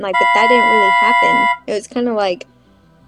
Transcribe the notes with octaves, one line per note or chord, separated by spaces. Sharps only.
F5 B5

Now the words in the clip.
Like, but that didn't really happen. It was kind of like,